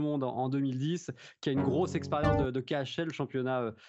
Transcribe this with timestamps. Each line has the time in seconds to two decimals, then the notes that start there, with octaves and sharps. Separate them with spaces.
1.57 F#2 C#3
2.23 G1 D#2 G#2 D4 A#4 D5 G5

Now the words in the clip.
monde en, 2010, qui a une grosse expérience de, de KHL, championnat